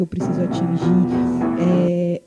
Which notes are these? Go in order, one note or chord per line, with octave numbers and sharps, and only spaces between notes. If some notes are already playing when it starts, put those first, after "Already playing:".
E1 D2 C3 G3
C2 C3 E3
E2 B2 B3 F4
F1 E2 B2 B3
A1 A2 E3 B3
D3 G3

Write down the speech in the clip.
eu preciso atingir é,